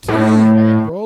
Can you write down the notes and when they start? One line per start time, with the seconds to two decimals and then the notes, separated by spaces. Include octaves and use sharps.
0.08 A2